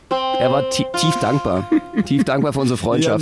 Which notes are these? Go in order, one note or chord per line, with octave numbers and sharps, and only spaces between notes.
C4
F4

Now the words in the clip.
er war ti tief dankbar. Tief dankbar für unsere Freundschaft.